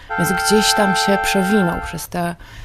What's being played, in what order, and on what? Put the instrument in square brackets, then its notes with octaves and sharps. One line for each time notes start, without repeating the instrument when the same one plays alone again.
[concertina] A4 F5 G5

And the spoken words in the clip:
więc gdzieś tam się przewinął przez te,